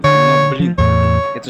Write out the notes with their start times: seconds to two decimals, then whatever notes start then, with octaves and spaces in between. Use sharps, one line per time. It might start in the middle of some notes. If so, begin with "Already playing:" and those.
0.04 D3 C#5
0.60 F3
0.78 E2 A2 C#5